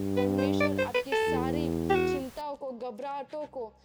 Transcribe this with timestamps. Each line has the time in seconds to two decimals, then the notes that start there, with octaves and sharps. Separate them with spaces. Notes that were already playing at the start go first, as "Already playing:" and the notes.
Already playing: G2
0.17 B4
0.38 C5
0.60 D5
0.78 C5
0.94 B4
1.12 A4
1.28 E2
1.89 G4
1.95 F#4